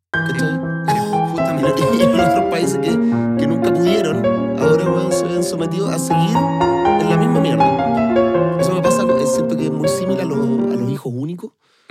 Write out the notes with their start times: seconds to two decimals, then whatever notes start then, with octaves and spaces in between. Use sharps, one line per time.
0.14 E3 G6
0.39 C4
0.63 E3
0.88 G#3 G#5
1.13 E3 G5
1.38 C4 E5
1.63 C#3 C5
1.81 C5
1.88 A#3
2.00 C#5
2.13 E4
2.19 F5
2.38 G3
2.63 C#3
2.88 A#3
3.12 A#2
3.37 C#4
3.62 F4
3.87 G3 E5
4.12 A#2
4.24 C#5
4.37 C#4
4.61 E3 A#4
4.86 C4 C5
5.11 F4 C#5
5.36 G3
5.61 E3
5.86 C4
6.10 E3 G#5
6.35 C#4 A#5
6.60 F4 A#5
6.85 G#3 G5
7.10 E3
7.35 C#4
7.60 C3 G#5
7.79 F5
7.85 A#3
7.97 E5
8.10 F4
8.16 C#5
8.34 E3 C5
8.59 C3 C#5
8.85 A#3 C5
9.09 C3 C5
9.34 A#3
9.59 C3
9.84 G3 C#5
10.08 C3
10.33 A#3
10.59 G3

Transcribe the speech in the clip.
¿cachai? Sí, po, Y, lo- justamente. y los otros países que, que nunca pudieron, ahora, weón, se ven sometidos a seguir en la misma mierda. Eso me pasa, siento que es muy similar a, lo- a los hijos únicos,